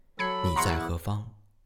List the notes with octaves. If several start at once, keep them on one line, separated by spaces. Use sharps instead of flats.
F#3 A4 B5 G#6 C7 C#7
E2 E4 F#5 A#5 C6 C#6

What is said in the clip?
你在何方？”